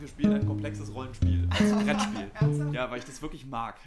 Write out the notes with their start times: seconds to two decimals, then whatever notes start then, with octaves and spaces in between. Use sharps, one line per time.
0.24 G#3
0.42 G#2
1.22 F2
1.60 G#3
2.41 D3